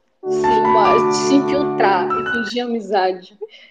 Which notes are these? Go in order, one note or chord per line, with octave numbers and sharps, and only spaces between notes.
D3 A3 D4 F#4
A5
B5
D6
E6
F#6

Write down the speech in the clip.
se uma se infiltrar e fingir amizade